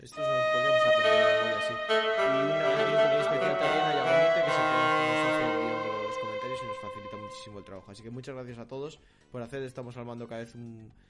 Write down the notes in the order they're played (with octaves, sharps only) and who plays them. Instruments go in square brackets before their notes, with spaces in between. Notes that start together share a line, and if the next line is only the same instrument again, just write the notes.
[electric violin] D#5
[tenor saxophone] A3
[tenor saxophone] A3 [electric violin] E5
[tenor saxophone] G3
G3
A3
A3
G3
F#3
[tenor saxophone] D#3 [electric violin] F#5
[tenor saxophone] E3 [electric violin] E5
[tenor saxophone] D#3 [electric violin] C5